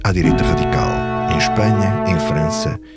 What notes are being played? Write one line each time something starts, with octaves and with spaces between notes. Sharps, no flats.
B2 A3 F#4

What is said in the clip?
à direita radical. Em Espanha, em França,